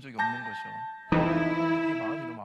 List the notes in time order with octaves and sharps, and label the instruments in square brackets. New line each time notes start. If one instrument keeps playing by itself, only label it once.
[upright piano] A5 G6 A#6
[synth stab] F2 D#4 [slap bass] E3 [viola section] E4